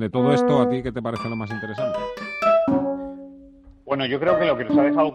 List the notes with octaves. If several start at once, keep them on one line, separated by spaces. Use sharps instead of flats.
B3
D6
G#5
D#5
B4
D5
E5
C#4
D#5
D4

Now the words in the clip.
De todo esto, ¿a ti qué te parece lo más interesante? Bueno, yo creo que lo que nos ha dejado